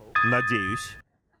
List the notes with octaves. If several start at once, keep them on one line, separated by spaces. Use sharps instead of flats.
D#6 G#6 A6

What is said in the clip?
надеюсь,